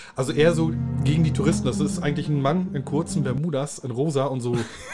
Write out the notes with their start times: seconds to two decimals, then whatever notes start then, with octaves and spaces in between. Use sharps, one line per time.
0.19 E2 C3 A#3
1.35 G#3
1.64 G3
1.93 F3
2.51 F2 C#3 G3